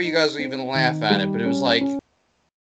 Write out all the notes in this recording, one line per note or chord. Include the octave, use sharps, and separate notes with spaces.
D#4
C4
D#3
G3
C#4
C#4